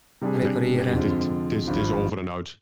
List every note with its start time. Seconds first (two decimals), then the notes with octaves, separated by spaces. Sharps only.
0.21 C3 G3 D4 G#4
0.93 F2 D3 F3 G#3
1.66 G#1 G2 F3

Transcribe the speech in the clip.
repareren. Nee, nee, het, is, het is over en uit.